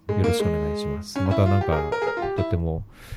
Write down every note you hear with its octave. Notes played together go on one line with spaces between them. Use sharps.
G#3
A#3
G#3
C#4
C#4
E4
F4
G4
A#4
G#4
A#4
G#4
A#4
F4
G4
E4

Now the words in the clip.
よろしくお願いします。またなんか、とっても